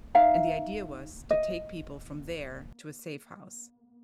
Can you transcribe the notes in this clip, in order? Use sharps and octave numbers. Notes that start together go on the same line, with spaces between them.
D#4 E5 F5 A#5
D#5